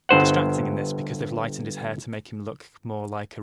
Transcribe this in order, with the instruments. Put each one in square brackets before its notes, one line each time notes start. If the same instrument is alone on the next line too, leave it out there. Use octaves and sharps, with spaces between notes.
[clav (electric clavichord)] G1 G2 C5 F#5